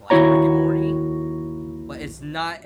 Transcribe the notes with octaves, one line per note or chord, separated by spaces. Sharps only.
D#2 E4 F#4 C#5 A#5